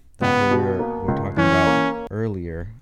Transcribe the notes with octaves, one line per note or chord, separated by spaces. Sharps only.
C#2 B3
B2
A#3
C#2
E3 C#4
A#3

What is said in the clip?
that's what we were we are talking about earlier.